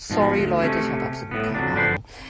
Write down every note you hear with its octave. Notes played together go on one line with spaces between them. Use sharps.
G#2 B2 F3
D2
C3 A3 C#4
A2 B3
F2 F#3 D4
D3 F3 B4 C5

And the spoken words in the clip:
Sorry Leute, ich habe absolut keine Ahnung.